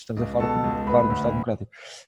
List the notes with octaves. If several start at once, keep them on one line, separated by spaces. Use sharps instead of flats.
C#2
B2 A4 A5
C#2
D2 B4 B5
D2